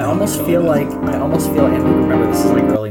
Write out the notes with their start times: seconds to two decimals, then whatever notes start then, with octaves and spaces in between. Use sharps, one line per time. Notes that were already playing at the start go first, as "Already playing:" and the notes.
Already playing: G1 D4
0.11 C4 D#4
0.21 G2 D3
0.30 D4
0.48 G1 C4
0.75 G2 D3
1.03 F2 D4
1.31 D#3 G3
1.57 F2 C4 D#4
1.86 D#3 G3
2.13 F2 D#4 G4
2.32 D4 F4
2.41 D3 G3
2.50 C4 D#4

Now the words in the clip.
it almost really feel doesn't. like I almost feel and remember this is like early